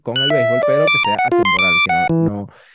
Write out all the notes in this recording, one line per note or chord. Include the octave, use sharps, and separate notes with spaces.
F#6
E5
D5
D6
A#5
F#5
F4
C6
D6
F#5
E3